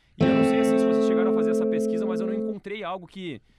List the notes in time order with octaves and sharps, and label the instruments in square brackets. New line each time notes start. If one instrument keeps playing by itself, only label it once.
[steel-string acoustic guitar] A3 C4